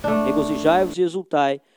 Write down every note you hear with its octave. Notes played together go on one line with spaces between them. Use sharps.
A3 D4